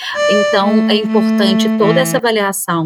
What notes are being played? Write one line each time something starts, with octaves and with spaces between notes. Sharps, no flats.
D5
A3
A3
E3